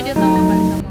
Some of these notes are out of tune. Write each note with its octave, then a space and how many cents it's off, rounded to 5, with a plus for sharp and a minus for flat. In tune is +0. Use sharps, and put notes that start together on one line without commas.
F#3 +0 A3 +5 D#4 +0